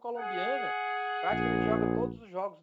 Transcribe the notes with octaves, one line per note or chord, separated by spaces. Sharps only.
G#4 F#5
A#1